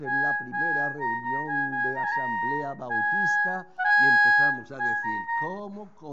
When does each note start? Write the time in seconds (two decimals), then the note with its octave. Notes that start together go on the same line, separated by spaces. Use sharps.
0.06 G#5
0.53 G#5
1.00 A#5
1.25 A#5
1.48 G#5
1.72 G#5
1.96 A#5
2.04 G#5
2.12 A#5
2.90 G#5
3.79 F#5
3.85 G#5
4.80 G#5
5.04 A#5
5.28 A#5